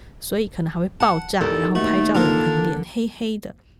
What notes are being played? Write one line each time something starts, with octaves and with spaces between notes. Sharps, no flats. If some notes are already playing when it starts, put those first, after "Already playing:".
F#5 A5
E2 D#4 G4 A4 A#4
D#2 A3 F#4
D3 A#3 D4 F4 A4 A#4